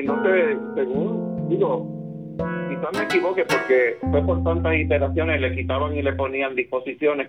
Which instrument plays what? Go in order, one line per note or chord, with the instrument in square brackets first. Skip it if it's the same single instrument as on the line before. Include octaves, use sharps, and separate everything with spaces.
[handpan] A3 B3 G#4 A#4 F#5
F3 A3
D#3
F3 B4 C#5 E5
[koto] C4 D#4 E4
E5 F#5 G#5
E4 F#4 G4 A#4 C#5
[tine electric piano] F2 C4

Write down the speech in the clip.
no sé, según digo, quizás me equivoque porque fue por tantas iteraciones, le quitaban y le ponían disposiciones